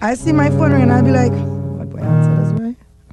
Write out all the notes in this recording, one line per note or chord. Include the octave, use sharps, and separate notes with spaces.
G2 C#3
A#2 D#3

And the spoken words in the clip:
I see my phone ring and I'll be like, oh, what boy answer this way?